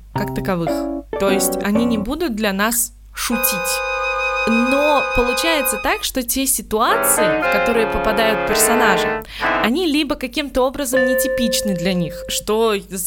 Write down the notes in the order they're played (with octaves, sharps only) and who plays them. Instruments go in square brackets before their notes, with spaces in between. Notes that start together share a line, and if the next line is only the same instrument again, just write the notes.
[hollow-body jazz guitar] C3 A#5
C#4 E4 D5 F5
A4 D5
F#3 G3 B3 C#4 F#4 G4
F2 C4 C#4 D5
[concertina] B4 C5 G#5 [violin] D#6
[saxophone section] G#2 C3 E3 C#4
D3 D#4
F#3 G#3 C4 F4 C5
C#3 F3
D3 D#3 G#3 A3
D3 E3 B3 C4 D#4 E4
[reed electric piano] C5 A6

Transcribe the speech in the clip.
как таковых. То есть они не будут для нас шутить. Но получается так, что те ситуации, в которые попадают персонажи, они либо каким-то образом нетипичны для них, что